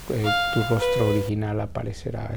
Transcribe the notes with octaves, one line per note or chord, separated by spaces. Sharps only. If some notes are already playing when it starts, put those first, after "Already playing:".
F5
B4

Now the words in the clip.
Eh, tu rostro original aparecerá.